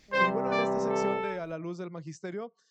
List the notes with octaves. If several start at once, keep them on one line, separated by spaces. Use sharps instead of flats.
C3 E3 G3 C5
D5
A4